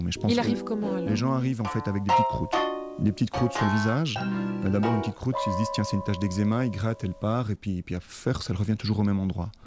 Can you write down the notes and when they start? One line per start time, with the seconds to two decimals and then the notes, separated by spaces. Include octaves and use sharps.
0.16 G#2
0.40 E3 G3 B3
0.82 E3 C#4 B4
1.05 A#2
1.65 D3
2.09 C5 E5 A#5
2.53 D4 F4 F#4 D#5
3.34 F3 C#4
3.55 G#3 A3
4.16 B2 G3 C4 D#4 G5 F6 E7
4.31 D4 E4 F4
4.66 G4
4.83 E3 F#4 A#4 F#5
5.33 C#5 D#5 B5 C6